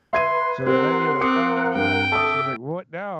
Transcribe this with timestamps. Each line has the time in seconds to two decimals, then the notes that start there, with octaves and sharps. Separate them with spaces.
0.13 B4 E5 C6 G#6 D#7
0.67 C4 G4 A#4 C5 F#5 C6
1.21 C4 D6 D#6 C#7
1.76 G2 G5
2.12 A4 E5 A5 D6 D#6